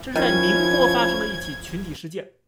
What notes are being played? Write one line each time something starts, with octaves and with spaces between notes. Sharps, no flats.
D#3 F3 C#4 E4 G#6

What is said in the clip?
这是在宁波发生的一起群体事件，